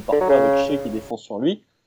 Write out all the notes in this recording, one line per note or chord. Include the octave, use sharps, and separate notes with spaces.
D3
F#3
C#3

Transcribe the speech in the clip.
parfois avec Shea qui défend sur lui.